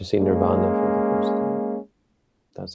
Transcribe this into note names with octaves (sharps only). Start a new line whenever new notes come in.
G#3 A#3 C#4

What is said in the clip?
you see nirvana for the first time. That's